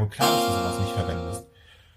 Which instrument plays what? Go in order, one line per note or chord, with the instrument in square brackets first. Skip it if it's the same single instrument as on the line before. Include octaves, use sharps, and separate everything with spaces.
[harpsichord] A#3 C4 C#4 F4 C5 F5